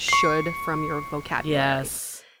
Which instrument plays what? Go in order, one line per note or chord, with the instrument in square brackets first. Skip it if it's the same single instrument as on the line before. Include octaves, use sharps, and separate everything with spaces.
[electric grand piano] C#6 C7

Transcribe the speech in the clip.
should from your vocabulary. Yes.